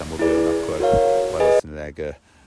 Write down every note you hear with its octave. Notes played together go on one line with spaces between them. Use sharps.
E4 G#4 B4 D5
F#4 A#4 C#5 F5
G#4 B4 D#5 G#5